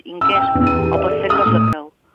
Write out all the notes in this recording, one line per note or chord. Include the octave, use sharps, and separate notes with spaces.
E6
G5
E2
D#7
G4
D5
A4
D#6
A2